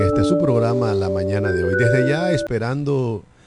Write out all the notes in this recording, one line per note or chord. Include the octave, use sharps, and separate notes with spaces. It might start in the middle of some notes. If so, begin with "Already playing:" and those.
Already playing: D4 A4 D5 E6
D4
D5
G4
G4
G4
D5
G4
F#4 G6
B4
F#6
D5
E4
D5